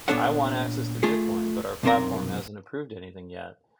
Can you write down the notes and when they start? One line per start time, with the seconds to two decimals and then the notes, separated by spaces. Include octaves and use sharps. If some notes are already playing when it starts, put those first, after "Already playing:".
0.08 A#2 B3 D4 A4 C#5 F#5
1.03 A3 F4 G#4
1.83 B1 F#2 C3 C4 A#4 A#5